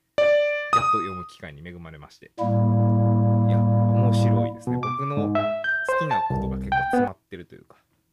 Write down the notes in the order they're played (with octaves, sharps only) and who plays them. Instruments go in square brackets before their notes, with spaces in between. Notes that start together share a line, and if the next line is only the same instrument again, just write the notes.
[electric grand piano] D5
D#6
[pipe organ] A2 G3 A#3 E4
[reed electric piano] B2
D6
G#2
E5
G6
C5
A5
C2
G5
B3